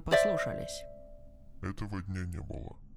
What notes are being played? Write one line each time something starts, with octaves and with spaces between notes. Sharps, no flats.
C5 D5 E5